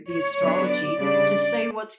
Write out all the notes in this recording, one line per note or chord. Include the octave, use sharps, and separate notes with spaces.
C#5
D3 F#3 B3 D4
D5
C#3 G3 D4 D5